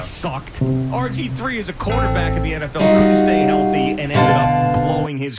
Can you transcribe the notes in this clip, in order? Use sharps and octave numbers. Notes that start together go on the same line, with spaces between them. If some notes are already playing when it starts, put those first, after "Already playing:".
C3
A1 C4 A4
G3 D#4 F4 F#4
B2 D3 B4 F5 A5